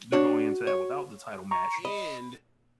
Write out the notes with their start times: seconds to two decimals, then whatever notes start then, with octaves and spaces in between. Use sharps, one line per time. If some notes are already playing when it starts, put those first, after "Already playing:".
0.12 D4 F#4 C#5
0.67 C#5
1.51 A#5 C#6
1.85 D#5 B5